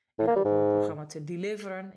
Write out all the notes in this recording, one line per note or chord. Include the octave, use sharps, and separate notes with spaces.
A2
A#3
G3
G#2